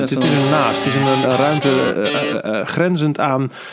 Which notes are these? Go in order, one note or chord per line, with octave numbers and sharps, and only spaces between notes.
G3 C#4
A2
C#3 G#4
B1 G4
F#3 C#4
D3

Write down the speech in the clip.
Het, het is restaurant. ernaast. Het is in een, een ruimte eh, eh, grenzend aan